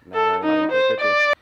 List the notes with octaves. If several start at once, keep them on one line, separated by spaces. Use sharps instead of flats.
A4
D#4
C5
D5